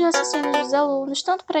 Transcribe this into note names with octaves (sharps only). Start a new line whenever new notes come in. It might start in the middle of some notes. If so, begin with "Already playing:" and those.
B2 C#4
D4
B2
D4